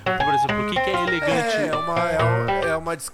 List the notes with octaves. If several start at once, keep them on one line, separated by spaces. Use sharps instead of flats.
F#3
G#5
G#3
C4
F4
A#4
A#3
D5
F3
A#2
G3
G4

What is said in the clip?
Por exemplo, o que, que é elegante? É, é uma, é, é, uma,